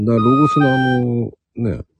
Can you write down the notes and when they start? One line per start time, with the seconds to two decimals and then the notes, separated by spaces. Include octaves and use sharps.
0.17 D#6
0.60 G5